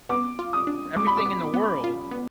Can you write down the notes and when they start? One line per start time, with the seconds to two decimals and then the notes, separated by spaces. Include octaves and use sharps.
0.09 B3 D6
0.39 F4
0.53 D#6
0.67 D4
0.96 G#3 D6
1.07 B5
1.17 D6
1.26 B3
1.54 B3
1.84 F4
2.11 B3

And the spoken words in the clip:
For everything in the world,